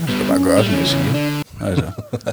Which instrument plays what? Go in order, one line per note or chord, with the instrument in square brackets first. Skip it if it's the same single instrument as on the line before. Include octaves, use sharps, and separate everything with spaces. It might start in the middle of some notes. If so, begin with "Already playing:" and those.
[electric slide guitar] G3 B3
[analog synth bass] C#4
[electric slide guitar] G3
A3
[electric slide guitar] E3 G3 [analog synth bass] C#4
[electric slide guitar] F#3
C#3 E3
[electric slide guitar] D3 [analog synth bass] D4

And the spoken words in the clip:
Han skal bare gøre, som jeg siger. Altså,